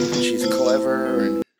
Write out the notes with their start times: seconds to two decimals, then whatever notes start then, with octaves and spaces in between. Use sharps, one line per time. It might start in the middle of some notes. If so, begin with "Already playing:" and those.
Already playing: B3 F4 B4
0.41 A3 E4 C5
1.05 G#3 C4 E4 B4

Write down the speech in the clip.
She's clever and